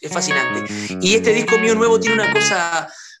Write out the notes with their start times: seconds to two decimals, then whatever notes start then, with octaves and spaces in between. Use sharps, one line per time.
0.11 F#3
0.31 D#4 C#5
0.50 G#2
0.69 G#2
0.90 F#2
1.09 F#2
1.28 D#3
1.48 F#3 C#5
1.68 F#2
1.86 F#2
2.07 C#2 A#4
2.23 C#2 A#4
2.35 G#4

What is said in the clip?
Es fascinante. Y este disco mío nuevo tiene una cosa